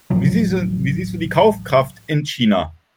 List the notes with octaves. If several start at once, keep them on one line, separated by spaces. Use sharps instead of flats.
A1 D2 F3 F#3